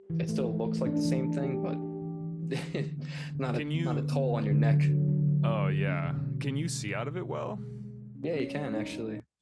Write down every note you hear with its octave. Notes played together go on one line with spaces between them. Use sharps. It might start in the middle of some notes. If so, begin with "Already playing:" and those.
Already playing: G4
E3
A3
E3
A3
D4
E3
D4
G4
D4
G4
E3
E3
E3
D3
D3
B3
D3
D3
D3
B3
D3
B3
D3
D3
F#3
F#3
D3
F#3
D3
G#3
C#4
B2
C#4
C#4
G#3
B2
B2
B2
B2
G#3
G#3
G#3
C#4
C#4
G#3
D#4
D#4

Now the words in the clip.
it still looks like the same thing, but not, a, you- not a toll on your neck. Oh yeah. Can you see out of it well? Yeah, you can actually.